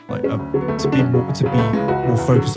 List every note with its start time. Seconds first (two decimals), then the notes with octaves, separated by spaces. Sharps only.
0.09 G#2 B3
0.23 F#3 C#4
0.39 D2
0.54 D3 F#3
0.61 B3
0.68 D2 A3
0.78 A3
0.84 D3 F#3
0.92 D4
0.99 F#2 C#4
1.13 C#3 F#3
1.28 F#2
1.43 C#3 F#3
1.52 B3
1.58 C#2 A3
1.73 C#3 E3 G#3
1.88 C#2 F#4
2.03 C#3 E3
2.18 E2
2.33 D3 F#3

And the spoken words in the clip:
like uh, to be more to be more focused